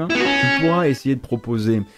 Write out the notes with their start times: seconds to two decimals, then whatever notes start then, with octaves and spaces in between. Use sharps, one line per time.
0.10 E4
0.15 B3
0.20 F#4
0.25 C#4